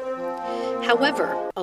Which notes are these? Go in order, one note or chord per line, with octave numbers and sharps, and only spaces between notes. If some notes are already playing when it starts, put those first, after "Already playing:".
Already playing: C4
F3
A#2
A#2
F3 D4
F3 G#3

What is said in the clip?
However, a